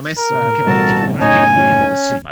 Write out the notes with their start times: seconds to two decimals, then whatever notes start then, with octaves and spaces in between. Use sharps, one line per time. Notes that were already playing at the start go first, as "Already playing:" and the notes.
0.18 A#4
0.67 A1 B2 G3 F#4 A4 A5
1.20 F#2 A2 C#3 D#4 C#5 G#5
1.56 C#4